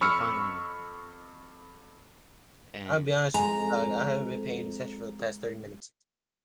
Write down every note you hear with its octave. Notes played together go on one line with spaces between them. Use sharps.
F2 B5 C#6 E6 F6 C#7
F2 G#3 G#5 A#5